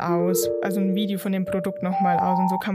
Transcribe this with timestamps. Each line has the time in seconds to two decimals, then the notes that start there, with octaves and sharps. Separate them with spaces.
0.08 F4
0.19 A4
0.30 A#4
0.42 D5
1.47 D5
1.92 G5
2.04 G5
2.15 A5
2.27 A#5
2.39 A5